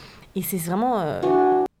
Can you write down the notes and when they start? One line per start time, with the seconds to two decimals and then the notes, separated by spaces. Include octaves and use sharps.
1.23 E3 D4 F#4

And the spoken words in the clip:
Et c'est vraiment euh,